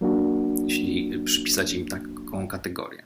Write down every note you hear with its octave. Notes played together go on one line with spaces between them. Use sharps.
F#3 A#3 D4 F#4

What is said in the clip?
jeśli przypisać im taką kategorię.